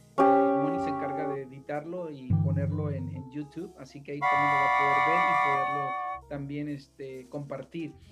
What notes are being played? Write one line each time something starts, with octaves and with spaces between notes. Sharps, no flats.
C#4 G4
G2 D3 E3
D5 F5 F#5 B5 C#6